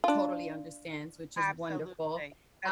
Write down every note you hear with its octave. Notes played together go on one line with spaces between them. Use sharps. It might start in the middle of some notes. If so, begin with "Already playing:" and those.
D4 F4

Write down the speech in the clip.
totally understands, which is wonderful. Absolutely. Great.